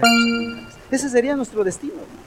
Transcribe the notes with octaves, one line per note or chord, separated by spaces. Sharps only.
A#3 F6 D7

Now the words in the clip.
estos animales. Ese sería nuestro destino,